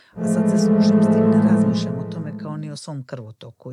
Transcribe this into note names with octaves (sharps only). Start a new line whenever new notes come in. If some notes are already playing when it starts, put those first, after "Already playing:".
A2 E3 F3 G#3 A3